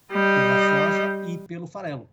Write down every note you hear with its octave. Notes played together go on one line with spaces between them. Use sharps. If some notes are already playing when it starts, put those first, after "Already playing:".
G3 D#5